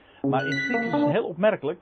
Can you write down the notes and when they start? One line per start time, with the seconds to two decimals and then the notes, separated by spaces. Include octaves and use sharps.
0.24 C#3
0.39 F#6
0.52 B6
0.74 A#3
0.93 D4